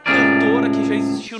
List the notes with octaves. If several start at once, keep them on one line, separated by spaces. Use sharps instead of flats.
C#2 A2 C3 G#4 A#4 D5